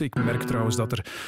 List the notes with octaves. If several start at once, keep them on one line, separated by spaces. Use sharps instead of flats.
B2
D#3
B2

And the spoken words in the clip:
Ik merk trouwens dat er